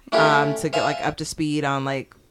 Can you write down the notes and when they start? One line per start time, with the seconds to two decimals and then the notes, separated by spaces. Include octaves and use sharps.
0.12 A3 C#4 D4 E4 F4 G4
0.73 C5 E5 F5 G#5 A5